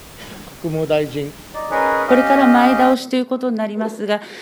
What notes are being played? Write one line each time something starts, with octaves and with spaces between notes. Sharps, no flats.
D#4 D5
C#4 D#4 G#4 A#4 B4 C#5
C#4 G4 D#5 F5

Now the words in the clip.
国務大臣。これから前倒しということになりますが、